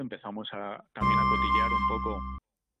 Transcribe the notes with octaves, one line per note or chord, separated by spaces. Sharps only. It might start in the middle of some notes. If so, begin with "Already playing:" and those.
C2 C6 D6